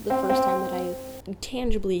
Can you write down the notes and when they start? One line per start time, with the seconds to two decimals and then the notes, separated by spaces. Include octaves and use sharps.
0.10 C4
0.29 C4